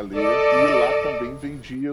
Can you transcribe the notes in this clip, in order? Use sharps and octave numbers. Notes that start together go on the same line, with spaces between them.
A4 D5 D#5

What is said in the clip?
ler e lá também vendia